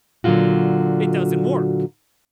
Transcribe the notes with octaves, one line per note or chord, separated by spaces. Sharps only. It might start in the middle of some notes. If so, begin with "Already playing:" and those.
A#2 D3 F#3 G#3 F4 F#4